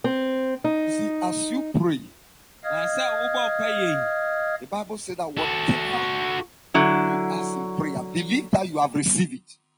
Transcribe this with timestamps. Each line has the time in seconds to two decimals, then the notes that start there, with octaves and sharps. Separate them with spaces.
0.04 C4
0.64 D#4
2.64 D#5 F5 D#6 F6 G#6
5.38 F#4 A4
6.74 D3 F#3 E4